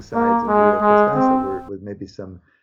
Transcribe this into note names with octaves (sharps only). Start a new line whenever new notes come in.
A#3
G#3
G#3
C4